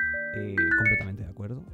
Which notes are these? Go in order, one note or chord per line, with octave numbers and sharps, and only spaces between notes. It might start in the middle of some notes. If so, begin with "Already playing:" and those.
Already playing: G6 B6
D5
F#4
E4 G6 B6
F#6 A6
D5
A6 C#7